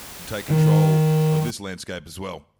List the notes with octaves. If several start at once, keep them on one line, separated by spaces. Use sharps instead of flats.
D#3